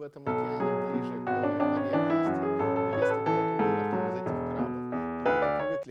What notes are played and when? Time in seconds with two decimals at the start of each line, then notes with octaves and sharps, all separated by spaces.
0.27 B1 A4
0.60 F#3 G#4
0.93 B2
1.27 G#1 F#4
1.43 D4
1.60 G#1 D4
1.77 C#4
1.93 E3 D4
2.10 E4
2.26 F#2 F#4
2.43 G#4
2.59 A1 A4
2.76 A4
2.93 A1 C#5
3.02 B4
3.10 A4
3.26 E3 A4
3.59 G#2 A4
3.93 F#3
4.26 E1
4.59 B2
4.92 E2
5.26 D2 B4
5.42 D5
5.59 C#5